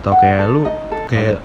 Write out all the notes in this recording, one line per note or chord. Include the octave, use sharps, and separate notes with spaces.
A4 F#5
A4
D#4 D#5
A4